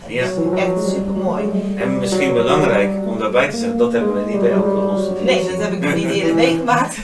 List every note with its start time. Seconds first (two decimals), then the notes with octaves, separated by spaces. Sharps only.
0.21 F#3
0.38 E3
0.46 F3
0.53 F#3
0.77 G#3
0.85 G3
1.17 F#3
1.27 A3
1.38 G#3
1.48 G3
1.80 G3
2.12 F#3
2.49 F#3
2.60 G3
3.06 A3
3.54 A#3
4.01 G#3
4.34 G3
4.42 F#3
4.51 G3
4.60 G#3
4.65 G3
4.97 F#3
5.28 F#3
5.59 F3
5.92 E3
6.23 E3